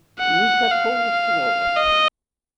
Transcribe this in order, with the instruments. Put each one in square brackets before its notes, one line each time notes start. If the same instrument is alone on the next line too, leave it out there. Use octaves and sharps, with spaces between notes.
[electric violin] F#5
F5
D#5